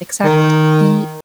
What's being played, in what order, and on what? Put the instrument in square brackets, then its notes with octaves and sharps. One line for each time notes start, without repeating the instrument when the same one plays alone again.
[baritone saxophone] D#3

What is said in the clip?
exakt die